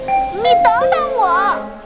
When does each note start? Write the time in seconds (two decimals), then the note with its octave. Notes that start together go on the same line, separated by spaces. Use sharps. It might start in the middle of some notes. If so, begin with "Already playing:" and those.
Already playing: C5
0.08 G5
0.45 F5
0.81 C5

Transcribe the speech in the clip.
你等等我！